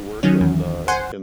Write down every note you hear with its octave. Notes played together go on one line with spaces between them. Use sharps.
D#3 F#3 C#4
E2
C5 F#5 G#5 C6